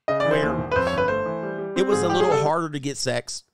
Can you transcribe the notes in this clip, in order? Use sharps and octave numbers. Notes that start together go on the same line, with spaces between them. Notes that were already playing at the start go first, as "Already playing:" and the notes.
C#3 D#5
D5
E3
C5
D#2
E1
B4
F2 C5
C#5
G1 B4
A3 C5
E3
G3
G3
C4
G#2 G#4
G3 G4
G#4
G3
A4